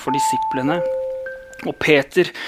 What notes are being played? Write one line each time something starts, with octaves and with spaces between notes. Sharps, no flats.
A5
C5
G6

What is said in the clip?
for disiplene. Og Peter,